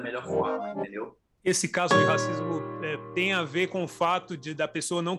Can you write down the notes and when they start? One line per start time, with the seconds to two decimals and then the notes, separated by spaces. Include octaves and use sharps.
0.23 F#2 C3 D#3 F3 G3
0.42 C4 D#4 A#4
0.58 G#3 F5
0.73 C3 E3 G3 G#3 C#4 D4
1.91 A#2 D#3 G3 C#5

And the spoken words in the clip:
melhor forma, entendeu? Esse caso de racismo é, tem a ver com o fato de da pessoa não